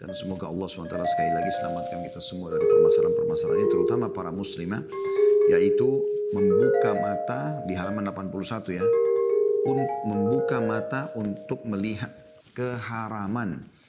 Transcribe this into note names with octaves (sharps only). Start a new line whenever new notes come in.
D5
D5
D#5
F5
F5
F5
D5
C5
A#4
G#4
A#4
G#4
G4
F4
G4
G4
G4
G#4
G#4
G#4
A#4
C5
F5
D#5
F5
D#5
D5
A#4
G4
G4
G4
G#4
G5
F5
G#5
A#4
A#4
C5
C5
D5
D#5